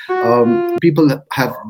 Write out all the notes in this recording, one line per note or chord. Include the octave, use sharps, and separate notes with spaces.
F#4
F4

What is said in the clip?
Um, people have